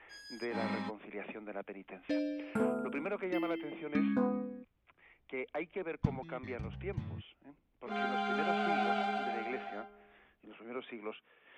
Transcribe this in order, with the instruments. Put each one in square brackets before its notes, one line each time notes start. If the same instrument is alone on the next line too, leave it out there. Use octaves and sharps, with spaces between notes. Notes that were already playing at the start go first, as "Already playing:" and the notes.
[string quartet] G#6
G#2 G3 C4 D#4 G#5
[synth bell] D4 C5 D#5
[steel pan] A3 B3 [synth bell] F6
[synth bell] E4 C7 G7
G#3 C#4
[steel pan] B3
[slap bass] G1 C3 F#3 B3
E3
G2
C2 F#2
C2
F#2 A2 D3 E3
[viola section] G#3 F5 G5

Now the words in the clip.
de la reconciliación de la penitencia. Lo primero que llama la atención es que hay que ver cómo cambian los tiempos, ¿eh? porque en los primeros siglos de la Iglesia, en los primeros siglos,